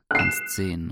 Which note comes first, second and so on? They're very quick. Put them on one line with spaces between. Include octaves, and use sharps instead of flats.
F#6 C7 E7